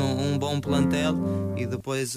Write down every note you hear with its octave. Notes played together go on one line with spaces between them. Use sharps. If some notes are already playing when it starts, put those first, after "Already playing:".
Already playing: G2
F2
G2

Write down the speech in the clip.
um, um bom plantel e depois